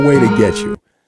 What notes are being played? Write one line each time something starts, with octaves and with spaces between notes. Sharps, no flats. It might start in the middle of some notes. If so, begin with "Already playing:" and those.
Already playing: A#4
F#3
G#3